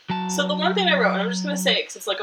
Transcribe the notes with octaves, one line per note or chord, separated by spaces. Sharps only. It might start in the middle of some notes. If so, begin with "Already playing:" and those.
F#3 A5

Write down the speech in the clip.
So the one thing I wrote, and I'm just gonna say it because it's like